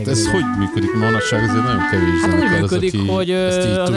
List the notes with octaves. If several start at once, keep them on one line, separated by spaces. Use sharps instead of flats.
E4
D4
B3
D4
E4
F#4
A4
B4
D4
B3
D4
E4
D4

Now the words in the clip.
igen, ez igen, hogy működik? Manapság azért nagyon kevés Hát úgy működik, az, hogy az tudja.